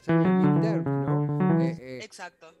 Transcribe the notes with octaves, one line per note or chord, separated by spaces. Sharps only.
E3
F#3
D3
E3
C#3
D3
D3
F#3
E3